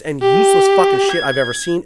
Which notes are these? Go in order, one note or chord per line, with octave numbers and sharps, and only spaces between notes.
G4
G#6